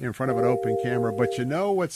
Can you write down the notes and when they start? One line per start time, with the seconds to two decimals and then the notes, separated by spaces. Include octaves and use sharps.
0.24 G4 A#4 F5